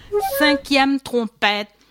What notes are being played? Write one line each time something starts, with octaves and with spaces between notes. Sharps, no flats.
G#4
G5
C#5